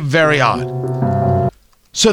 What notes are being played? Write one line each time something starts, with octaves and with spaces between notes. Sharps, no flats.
C3
B2
C3
G2
F#2